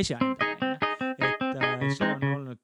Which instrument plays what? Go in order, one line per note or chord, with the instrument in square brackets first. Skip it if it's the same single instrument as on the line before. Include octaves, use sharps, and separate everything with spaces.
[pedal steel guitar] C4
D#4 G#4 D#5
C4
D#4 G#4 D#5
C4
D#4 G#4 D#5
C4
D#4 G#4 D#5
C#3
G#3 C4 D#4
C#3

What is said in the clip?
asja endale, onju. et äh, see on olnud